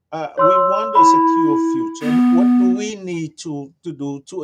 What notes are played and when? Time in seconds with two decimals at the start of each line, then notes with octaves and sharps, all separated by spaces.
0.38 C#5 C6 E6
0.95 E4 B5
2.02 B3